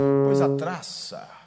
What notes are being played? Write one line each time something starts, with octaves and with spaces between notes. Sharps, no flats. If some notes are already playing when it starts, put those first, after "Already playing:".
Already playing: C#3